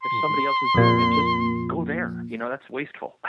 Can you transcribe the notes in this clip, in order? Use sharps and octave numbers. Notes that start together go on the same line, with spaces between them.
C6
F2 A#2